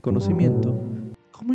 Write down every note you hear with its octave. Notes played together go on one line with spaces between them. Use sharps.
G2
G3
F#3
B2
A2